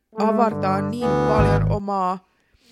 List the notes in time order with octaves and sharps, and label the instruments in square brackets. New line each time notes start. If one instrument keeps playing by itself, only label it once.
[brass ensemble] G#3 A3
G2 D3
[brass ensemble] D2 [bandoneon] E3 B3
[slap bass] G#1